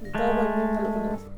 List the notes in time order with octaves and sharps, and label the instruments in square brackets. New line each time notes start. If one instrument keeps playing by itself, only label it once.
[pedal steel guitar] G#3 A3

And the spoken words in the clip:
todo el mundo lo conoce.